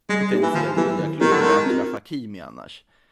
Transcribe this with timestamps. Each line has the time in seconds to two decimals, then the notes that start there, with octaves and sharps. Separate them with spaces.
0.09 G3 G#3
0.32 A#3 D#4 G4
0.43 E3
0.54 D#3 F3
0.76 E3 F#3 B3 E4 G4
0.99 D#3
1.21 D#3 F#3 B3 E4 G4
1.31 D3
1.41 D#3 G#3
1.66 C4 F4